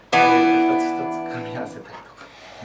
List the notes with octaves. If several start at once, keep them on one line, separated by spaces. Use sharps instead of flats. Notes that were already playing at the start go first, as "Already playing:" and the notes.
E3 B3 D4 E4